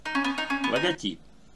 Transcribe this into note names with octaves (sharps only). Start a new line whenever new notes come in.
D#4
C#4
B3
D#4
C#4
B3
D#4